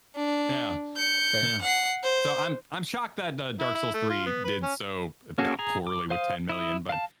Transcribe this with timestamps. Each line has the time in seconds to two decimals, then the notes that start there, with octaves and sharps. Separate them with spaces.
0.16 D4
0.97 G6 C#7
1.62 F#5 C7
2.04 C5
3.60 E4
3.75 E4
3.94 A3
4.10 F4
4.26 B3
4.44 B4
4.63 C#4
5.38 A#3 C#4 F#4 G#4 A4
5.59 G#4 A#5
5.87 D6
6.10 C5 F5 D#6
6.49 E4 D#6
6.89 F5 A5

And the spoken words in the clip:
Yeah, Fair. yeah. So I'm I'm shocked that uh, Dark Souls three did so if not poorly with 10 million, but